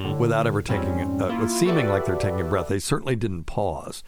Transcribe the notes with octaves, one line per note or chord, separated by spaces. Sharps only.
A2 D3
F2 G#2 G3 C4 C#4
A#3 E4 F4
F#4 G4 A4 B4 D5 E5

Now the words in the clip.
without ever taking, uh, seeming like they're taking a breath. They certainly didn't pause.